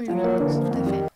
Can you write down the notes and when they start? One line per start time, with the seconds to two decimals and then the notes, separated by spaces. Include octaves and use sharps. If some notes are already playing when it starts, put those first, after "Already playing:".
0.08 F3 F#3
0.24 A#3
0.39 D3 E3
0.55 F3 A#3
0.71 F2 D#3
0.87 G3